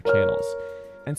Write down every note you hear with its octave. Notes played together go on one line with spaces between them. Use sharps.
A#4 C#5 F6